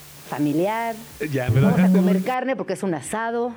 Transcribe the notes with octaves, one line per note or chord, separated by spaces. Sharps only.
A2
C3
G3
F3
F#3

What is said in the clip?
familiar. Ya, me lo Vamos a comer muy- carne porque es un asado.